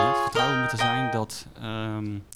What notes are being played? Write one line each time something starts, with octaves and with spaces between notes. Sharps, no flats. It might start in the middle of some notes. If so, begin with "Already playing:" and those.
Already playing: F4 G#4 C#5
A#4 D#5 G5
A#4 D#5 G5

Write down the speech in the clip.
Hè. Het vertrouwen moet er zijn dat,